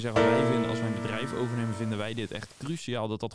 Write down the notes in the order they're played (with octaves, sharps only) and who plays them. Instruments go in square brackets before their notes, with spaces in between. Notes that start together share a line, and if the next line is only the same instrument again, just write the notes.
[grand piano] A#2 E4 A4 A#4 D5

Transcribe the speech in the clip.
zeggen wij vinden als wij een bedrijf overnemen vinden wij dit echt cruciaal dat dat